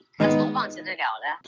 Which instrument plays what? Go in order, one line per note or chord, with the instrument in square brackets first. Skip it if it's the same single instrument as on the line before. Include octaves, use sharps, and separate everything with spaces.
[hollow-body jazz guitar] G#2 D#3 G#3 B3 [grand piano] D#4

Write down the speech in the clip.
他怎么忘记得了呢？